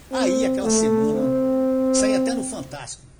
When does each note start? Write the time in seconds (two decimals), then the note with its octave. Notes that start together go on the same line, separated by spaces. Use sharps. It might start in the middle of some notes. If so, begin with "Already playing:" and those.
0.12 C4
0.63 A3
1.14 C4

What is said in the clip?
Aí, aquela semana, saí até no Fantástico.